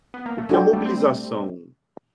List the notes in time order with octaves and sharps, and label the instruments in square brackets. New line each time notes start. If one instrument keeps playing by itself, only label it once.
[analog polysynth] B3
A#3
A3
[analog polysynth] F#3 G#3 [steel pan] D4 F#4 A4 D5 G5
[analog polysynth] G3 A3
C4